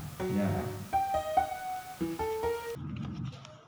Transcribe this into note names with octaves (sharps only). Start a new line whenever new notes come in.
F#3
G5
D#5
F#5
E3
A4
A#4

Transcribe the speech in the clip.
Ya